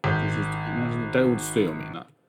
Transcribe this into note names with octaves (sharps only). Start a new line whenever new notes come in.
G#1 G6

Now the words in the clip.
就是应该是 Deadwood 是最有名的，